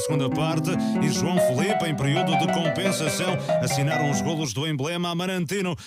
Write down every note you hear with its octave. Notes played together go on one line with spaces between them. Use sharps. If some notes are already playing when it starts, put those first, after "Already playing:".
Already playing: B4 C#5
C3
D#3
C3
A2
F#3
F#3
A#2 D#5 F5
G3
E5 F#5
G3
C#3
E5 F#5
F#3
F5 G5
F#3
E5 F#5
B2 D5 E5
G3 C5 D5
G3 C5 D5
C#5
C#3 C5 D5
E3 D#5 F5
C#3 F5 G5
B2 E5 F#5
G3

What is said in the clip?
segunda parte e João Felipe em período de compensação assinaram os golos do emblema amarantino.